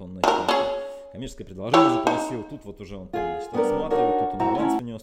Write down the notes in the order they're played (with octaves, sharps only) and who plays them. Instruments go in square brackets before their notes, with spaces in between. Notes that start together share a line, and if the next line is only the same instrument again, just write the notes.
[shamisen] D#3 A#4
C#4 G#4
E4 G4 C#5
D#4
[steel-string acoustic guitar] F4 G#4
G3 B3 D4 G4 A#4
D4 D#4 F#4 A#4 C#5
G#2 C4 E4 F#4 E5 A#5
A3 C#4 E4 A5